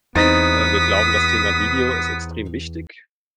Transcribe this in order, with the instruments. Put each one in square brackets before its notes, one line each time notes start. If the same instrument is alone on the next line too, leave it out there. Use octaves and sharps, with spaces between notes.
[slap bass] E2 [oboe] B3 [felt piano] C4 D#4 A6 [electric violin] D#6 B6